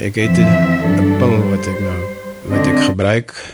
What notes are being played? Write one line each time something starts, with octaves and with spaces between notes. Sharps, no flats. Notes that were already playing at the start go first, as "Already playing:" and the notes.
F2 D3 E3 F3 C4 E5
G2 F#3 D4 A4
G3 C5
D3 G#3 C4 D4 D#5